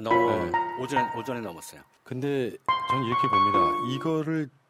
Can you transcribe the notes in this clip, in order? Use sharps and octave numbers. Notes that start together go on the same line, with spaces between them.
F4 A#4 C#5 B5
A#5
A#5
C6
C6
C#6
C#6
D4 F4 A#4 C#6